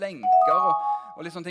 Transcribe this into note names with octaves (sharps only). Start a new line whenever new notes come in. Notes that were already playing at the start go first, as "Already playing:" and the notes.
F#5
E5
D#6
C#6
G#5